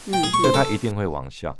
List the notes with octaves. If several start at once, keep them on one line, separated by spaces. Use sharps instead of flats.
G5
G#4
C#6
C5
A4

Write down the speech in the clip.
嗯，所以他一定会往下。